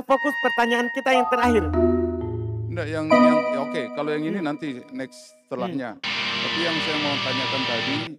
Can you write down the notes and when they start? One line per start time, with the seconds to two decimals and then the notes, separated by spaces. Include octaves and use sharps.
0.11 A#5
1.12 F5 F#5 A5 D#6
1.39 E2 F#6
1.73 B3 F4 F#4 E5
2.21 A2
3.10 B3 D#5 B5 D7
6.04 A#2 G3